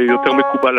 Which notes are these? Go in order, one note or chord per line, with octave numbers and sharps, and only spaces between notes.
C#4
C#4